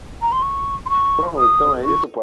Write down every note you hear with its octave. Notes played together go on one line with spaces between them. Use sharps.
A#5
C6
C#6
C6
C#6
D#6
C#6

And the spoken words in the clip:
Bom, então é isso, pô.